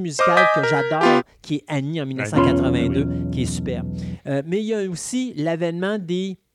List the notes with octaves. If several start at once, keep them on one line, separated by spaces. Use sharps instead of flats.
C5 D#5 D6 F6
D#5 G#5 D6 G6 G#6 B6
A#4
B3 F4 G4
B1 E2 C#4 F4 B5 C6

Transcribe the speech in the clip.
musicales que j'adore, qui est Annie en 1982, ben qui est superbe. Euh, mais il y a aussi l'avènement des